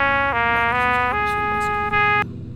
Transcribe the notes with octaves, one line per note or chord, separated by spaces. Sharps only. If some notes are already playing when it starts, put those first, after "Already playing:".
Already playing: C#4
A#3
B3
G#4
G#4